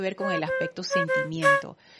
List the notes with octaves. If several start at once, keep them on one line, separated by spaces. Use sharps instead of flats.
C#5
C5
C#5
C5
C#5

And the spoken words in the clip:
ver con el aspecto sentimiento.